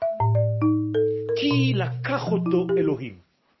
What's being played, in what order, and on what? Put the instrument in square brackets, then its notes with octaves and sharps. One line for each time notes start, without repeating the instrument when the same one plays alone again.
[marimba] E5
A2
D5
D#4
A4
A#4
B2
F3
E4
G4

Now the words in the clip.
Ki la kachoto Elohim.